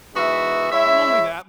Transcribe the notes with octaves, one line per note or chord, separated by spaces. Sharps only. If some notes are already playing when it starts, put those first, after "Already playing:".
G#2 E3 B3 F#4 E5
G#3 E4 C#5 E5